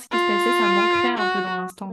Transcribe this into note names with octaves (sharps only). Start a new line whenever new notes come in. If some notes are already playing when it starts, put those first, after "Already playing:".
F4
F#4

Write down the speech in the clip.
ce qui se passait, ça manquerait un peu dans l'instant